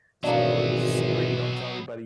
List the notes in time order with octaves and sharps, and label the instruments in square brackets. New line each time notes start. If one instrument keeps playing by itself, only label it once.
[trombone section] G#1 E3 [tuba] B2 [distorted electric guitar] F#3 B3 [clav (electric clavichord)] A#3 D4